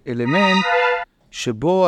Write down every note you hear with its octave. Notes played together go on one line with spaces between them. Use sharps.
A#5 D#6 B6
B4 F5 A5